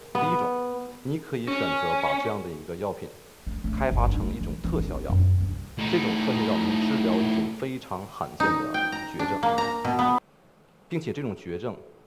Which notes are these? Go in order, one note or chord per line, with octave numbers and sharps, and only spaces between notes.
B3
C#4
A3
A3
C2
G1
D#4
A3
E3
E3
C4
C4
F#2
C2
A2 D#4
D#4
G5
A#5
D4
A#3
A#5
B2
B3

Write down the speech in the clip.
第一种，你可以选择把这样的一个药品开发成一种特效药，这种特效药能治疗一种非常罕见的绝症，并且这种绝症